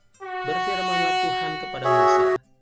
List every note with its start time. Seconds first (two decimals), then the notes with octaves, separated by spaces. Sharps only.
0.23 F#4
1.84 F#4 G#4 C#5 E5